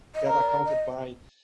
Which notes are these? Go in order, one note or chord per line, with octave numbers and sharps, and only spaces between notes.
D#5
A#4
D5
D#5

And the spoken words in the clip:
that accounted by